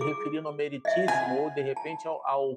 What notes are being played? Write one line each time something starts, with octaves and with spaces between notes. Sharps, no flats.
G#4 D6
D#5 E5
F#5 G#5
A5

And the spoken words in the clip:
referindo ao meritíssimo ou, de repente, ao, ao